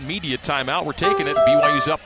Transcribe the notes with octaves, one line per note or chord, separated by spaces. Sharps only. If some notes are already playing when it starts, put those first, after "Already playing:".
G4
E5
D5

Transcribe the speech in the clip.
media timeout. We're taking it. BYU's up